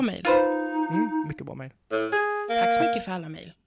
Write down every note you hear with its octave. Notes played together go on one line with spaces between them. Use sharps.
D#4 F4 B4 C5
A2
G#4
A#3